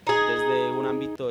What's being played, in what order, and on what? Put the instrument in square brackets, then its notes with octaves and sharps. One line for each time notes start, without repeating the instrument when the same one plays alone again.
[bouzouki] D#4 G#4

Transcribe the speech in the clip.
desde un ámbito